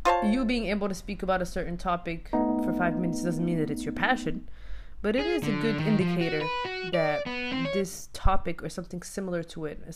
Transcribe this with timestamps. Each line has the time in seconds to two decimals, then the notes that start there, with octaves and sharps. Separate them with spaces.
0.05 F4 C5 C#5 A5
2.33 A3 B3 D#4
5.19 G#4
5.43 D3
5.79 D#3
6.01 F3
6.21 F#4
6.41 B4
6.65 F#4
6.94 D5
7.26 B3
7.52 C4
7.65 C#5